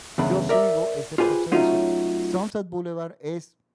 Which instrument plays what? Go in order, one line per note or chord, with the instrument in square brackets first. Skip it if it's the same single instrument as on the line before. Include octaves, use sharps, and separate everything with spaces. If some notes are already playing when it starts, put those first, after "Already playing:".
[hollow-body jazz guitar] E2 G2 C#3 B3 B4
A#4 D5 E5
F4 G4 G#4 B4 C5
F#3 A3 C#4 D#4 F4 F#4